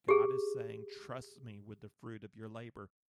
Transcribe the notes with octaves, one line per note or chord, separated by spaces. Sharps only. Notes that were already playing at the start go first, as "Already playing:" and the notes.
G4 G#4